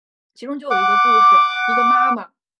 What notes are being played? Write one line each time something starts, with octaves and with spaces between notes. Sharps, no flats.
F#5 D6